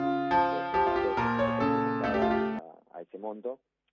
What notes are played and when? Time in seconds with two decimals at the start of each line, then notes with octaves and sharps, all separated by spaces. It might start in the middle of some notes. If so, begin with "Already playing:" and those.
Already playing: C#3 F4
0.31 F3
0.74 F3 G4
0.87 F4
0.96 G4
1.17 A#2 A#4
1.39 C#5
1.60 C#3 A4
2.04 A3 A4
2.14 G4
2.22 F4
2.31 G4